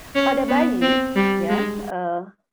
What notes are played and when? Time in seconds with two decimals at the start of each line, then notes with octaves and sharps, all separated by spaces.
0.15 C#4
0.48 B3
0.82 C4
1.16 G3
1.49 G#3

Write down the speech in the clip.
Pada bayi, ya